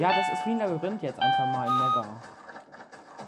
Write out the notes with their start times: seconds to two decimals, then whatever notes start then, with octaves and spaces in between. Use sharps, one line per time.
0.10 F#5 A5
1.21 G5
1.67 D#6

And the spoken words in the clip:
Ja, das ist wie ein Labyrinth jetzt einfach mal im Nether.